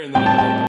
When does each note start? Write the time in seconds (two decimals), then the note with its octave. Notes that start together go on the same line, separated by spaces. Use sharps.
0.15 A2 G3 C4 G5
0.26 A5
0.38 G5